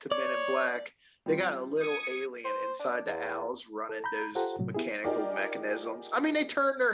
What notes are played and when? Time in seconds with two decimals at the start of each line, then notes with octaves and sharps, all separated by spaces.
0.12 C#5 D5
1.26 G3 C4 F4
1.81 D#6 G#6 C#7
2.45 C5
2.80 D4
3.07 E2
3.89 A4
4.04 A#5 B5 G6
4.35 F4 G4 A4 C5 F#5 A#5
4.59 A2 C3 F#3
4.74 B3 E4 G4 G#4
5.04 D#4 F4 G4 G#4 A#4 D5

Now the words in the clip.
to Men in Black. They got a little alien inside the owls running those mechanical mechanisms. I mean, they turn their